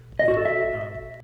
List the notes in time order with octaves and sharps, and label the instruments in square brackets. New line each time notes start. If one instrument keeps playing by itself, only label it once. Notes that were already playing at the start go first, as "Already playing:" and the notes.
[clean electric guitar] D#5
F#4
A4
E5